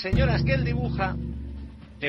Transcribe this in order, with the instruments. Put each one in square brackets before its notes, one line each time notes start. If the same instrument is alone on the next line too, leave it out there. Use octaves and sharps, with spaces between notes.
[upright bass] C#2 C#3 [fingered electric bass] A#2 E3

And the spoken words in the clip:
señoras que él dibuja, de